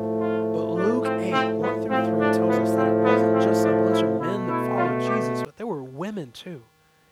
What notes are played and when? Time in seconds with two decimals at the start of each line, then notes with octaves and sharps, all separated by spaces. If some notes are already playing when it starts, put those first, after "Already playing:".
Already playing: A2 F3 A3
0.19 F4
0.76 D4
1.04 C4
1.32 C4
1.62 B3
1.90 A2 F3 A3 C4
2.19 D4
2.47 B3
2.75 C4
3.04 B3
3.33 C4
3.61 D4
3.90 E4
4.19 B2 A3 E4
4.47 E4
4.76 F4
5.05 G4